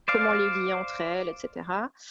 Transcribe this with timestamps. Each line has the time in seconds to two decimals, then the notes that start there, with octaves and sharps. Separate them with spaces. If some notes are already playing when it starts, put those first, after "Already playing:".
0.08 C5 D5 F5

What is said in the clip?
comment les lier entre elles, etc